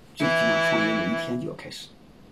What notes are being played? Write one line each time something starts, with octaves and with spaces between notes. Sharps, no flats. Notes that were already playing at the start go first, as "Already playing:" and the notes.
E3 E4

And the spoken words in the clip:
最起码创业那一天就要开始。